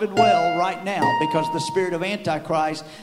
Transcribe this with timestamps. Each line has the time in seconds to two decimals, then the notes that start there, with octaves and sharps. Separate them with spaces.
0.17 F5
1.02 A#5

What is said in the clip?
and well right now because the spirit of Antichrist